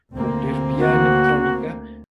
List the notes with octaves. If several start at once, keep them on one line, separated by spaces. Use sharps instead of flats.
D2 A#3 C4
F#4